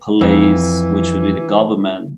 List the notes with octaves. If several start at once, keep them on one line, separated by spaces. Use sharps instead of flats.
F2 E3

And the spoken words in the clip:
police, which would be the government,